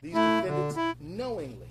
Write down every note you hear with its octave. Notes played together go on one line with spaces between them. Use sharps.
A3 E4
D3
E4